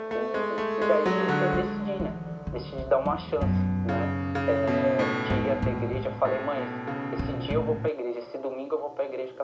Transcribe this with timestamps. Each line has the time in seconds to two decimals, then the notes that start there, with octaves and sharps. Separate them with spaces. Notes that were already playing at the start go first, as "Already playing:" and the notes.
Already playing: A3
0.11 A3
0.34 G#3
0.58 A3
0.82 G#3
1.06 F#3
1.29 D3
1.53 G#3
2.00 E3
2.47 D3
2.78 C#3
3.05 F#2
3.10 E2
3.41 F#2 B2
3.89 C#3
4.35 C#3
4.67 B2
4.99 A2
5.30 G#2 B2
5.62 A2
5.93 G#2
6.25 A2
6.57 B2
6.87 C#3
7.19 B2
7.50 A2